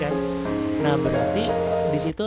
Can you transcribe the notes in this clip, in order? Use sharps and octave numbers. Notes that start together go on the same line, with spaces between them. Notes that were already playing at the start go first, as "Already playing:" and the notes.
Already playing: F3
C#4 G#4
G#2
F2 A#4
D#5
F1 C#5 F5
F5
G#3 A#4 D#5
F5
A#4 D#5
G#3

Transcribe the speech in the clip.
kan? Nah, berarti di situ